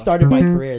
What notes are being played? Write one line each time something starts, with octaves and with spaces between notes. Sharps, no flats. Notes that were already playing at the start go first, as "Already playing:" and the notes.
C#3
C4
F3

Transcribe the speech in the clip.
started my career.